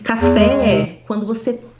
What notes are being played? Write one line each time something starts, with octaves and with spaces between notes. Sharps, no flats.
E2
G#3
C3